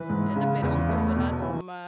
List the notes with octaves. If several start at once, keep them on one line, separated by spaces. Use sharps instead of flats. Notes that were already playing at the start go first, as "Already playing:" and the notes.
Already playing: E3 B4
G#2
C#3
E2
A3
B2
E3